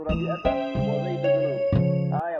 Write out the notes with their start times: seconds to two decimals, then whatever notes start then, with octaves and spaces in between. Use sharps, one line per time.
0.09 E3 A3 D#6 E7 F7
0.45 C#4 C5 E5 G5
0.75 C#3 G3
1.24 C#5
1.72 C#3 F3